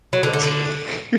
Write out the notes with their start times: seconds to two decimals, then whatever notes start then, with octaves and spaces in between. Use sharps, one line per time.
0.13 F#3
0.23 D3
0.33 D3
0.44 D3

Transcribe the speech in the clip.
yeah.